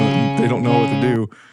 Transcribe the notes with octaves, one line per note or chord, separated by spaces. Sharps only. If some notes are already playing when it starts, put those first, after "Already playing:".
Already playing: C#3 C#4
C#3 C#4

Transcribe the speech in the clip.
that they don't know what to do,